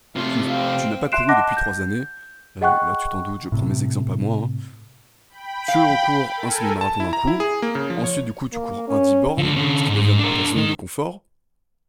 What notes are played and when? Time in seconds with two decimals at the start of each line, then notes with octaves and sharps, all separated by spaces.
0.16 C3 A3 F4
0.51 C4 F5
1.12 E5 C6 F#6 C7 D7 E7
1.29 D#5 F#5 A5 D6 F#6 A#6
1.57 G6
2.61 G#4 D#5 F#5 G5 C#6 F#6
3.52 A2 C3
5.29 G5 B5
5.68 F5
6.34 A4 A#4 G#5
6.81 A5
7.00 E4
7.13 A#5
7.27 E4
7.40 G#4
7.62 A#3
7.75 C#3
7.90 F3
8.04 C#5
8.53 A#3
8.88 C#4
9.38 C#2 D3
9.57 D3 C#4
9.88 G#2
10.19 D4 A#4
10.56 D#3 D#4